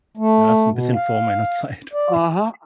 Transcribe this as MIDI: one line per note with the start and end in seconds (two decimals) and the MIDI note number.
0.17 0.70 57
0.70 0.93 47
0.94 1.60 77
1.93 2.13 74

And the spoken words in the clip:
Ja, ist ein bisschen vor meiner Zeit. Aha,